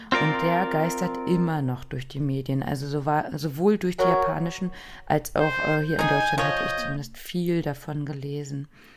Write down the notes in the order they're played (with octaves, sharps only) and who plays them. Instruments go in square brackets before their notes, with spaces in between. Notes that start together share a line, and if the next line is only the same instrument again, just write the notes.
[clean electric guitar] C4 F4 A#4 D5
[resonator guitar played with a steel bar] F#3 F#4 A#4 [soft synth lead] C#5
[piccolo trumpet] C5 [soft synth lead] G6
[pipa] D#4 G#4 [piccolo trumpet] G#5
[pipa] F3 C#5 [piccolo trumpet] D#5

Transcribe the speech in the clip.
und der geistert immer noch durch die Medien. Also so war, sowohl durch die japanischen als auch äh, hier in Deutschland hatte ich zumindest viel davon gelesen.